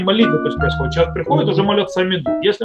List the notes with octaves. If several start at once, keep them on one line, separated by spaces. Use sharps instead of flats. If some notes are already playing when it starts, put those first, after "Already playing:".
A#3 C#4 F4 D#5 D6 F#6
D2 D#3 F5 F6
D3 D#3 E4 G4 B4
C#5
D#4 E5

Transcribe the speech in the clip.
молитвы то есть происходит, человек приходит, уже молится Амиду. Если